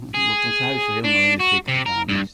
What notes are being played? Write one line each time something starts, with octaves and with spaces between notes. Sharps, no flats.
G#4
D4
F#4
C3
A#4
G2